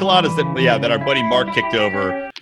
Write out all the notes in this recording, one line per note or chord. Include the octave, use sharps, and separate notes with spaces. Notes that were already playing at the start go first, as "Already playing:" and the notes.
Already playing: G3
E3
E3
C#3
E3
C#3
C#3
E4
E4
G3
E4
G4
G4
C#4
G4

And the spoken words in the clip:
coladas that yeah that our buddy Mark kicked over.